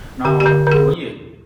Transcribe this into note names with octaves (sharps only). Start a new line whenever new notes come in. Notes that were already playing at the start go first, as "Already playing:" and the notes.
D3 G4
G4
D3
D3 G#4